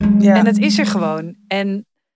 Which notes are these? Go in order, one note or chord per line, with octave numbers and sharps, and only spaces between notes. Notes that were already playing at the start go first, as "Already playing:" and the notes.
F#3 G#3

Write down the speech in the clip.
Ja. En het is er gewoon. En